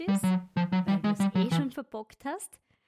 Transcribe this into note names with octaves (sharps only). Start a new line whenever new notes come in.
G3
F#3
F3
F#3
G3
G#3
G3
F#3
E3